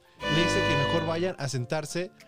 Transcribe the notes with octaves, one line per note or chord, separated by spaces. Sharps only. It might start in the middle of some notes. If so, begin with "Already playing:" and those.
G#1 B4 D5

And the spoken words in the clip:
Le dice que mejor vayan a sentarse